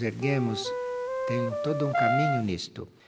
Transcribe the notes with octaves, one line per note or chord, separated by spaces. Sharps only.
G4
B4
C5
D5
F5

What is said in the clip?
erguemos. Tem todo um caminho nisto.